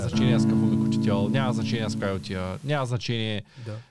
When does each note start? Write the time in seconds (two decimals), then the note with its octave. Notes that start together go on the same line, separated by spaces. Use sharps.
0.13 C#2 A2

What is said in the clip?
значение с какво микотител, няма значение с коя отия, няма значение, Да.